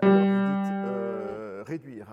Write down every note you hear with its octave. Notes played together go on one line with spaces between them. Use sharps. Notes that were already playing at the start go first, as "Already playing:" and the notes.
G3